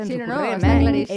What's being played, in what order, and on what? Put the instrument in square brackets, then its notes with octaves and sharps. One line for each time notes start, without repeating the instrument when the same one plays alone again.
[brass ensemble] A#1 C#4 [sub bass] E2